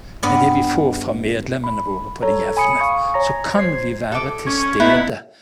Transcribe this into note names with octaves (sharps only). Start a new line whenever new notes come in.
G2 B3 D5
B5
A4 C#5 A#5
G#5 B5 D#6 C#7
F5 G#5 C#6
C#5 A#5 A#6
C5 G#6 C7
A4 D6
C#4
B3 D#4 E4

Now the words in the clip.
med det vi får fra medlemmene våre på det jevne. Så kan vi være til stede